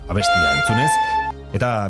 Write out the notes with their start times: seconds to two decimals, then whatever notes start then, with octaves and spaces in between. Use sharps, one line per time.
0.22 F5
0.69 A5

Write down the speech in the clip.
abestia entzunez, eta